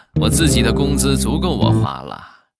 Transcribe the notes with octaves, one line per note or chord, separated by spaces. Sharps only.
D#2 D#3
C#2 C#3
C2 C3
A1 A2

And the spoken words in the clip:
我自己的工资足够我花了。